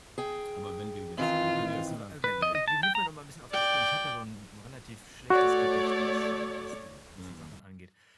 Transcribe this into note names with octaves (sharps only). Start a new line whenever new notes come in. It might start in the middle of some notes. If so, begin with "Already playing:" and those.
G#4 G5
D#3 E3 C4 F4
B4
D#5
D#5
A5
G5
A#5
D5 G5
A3 F#4 C#5 D5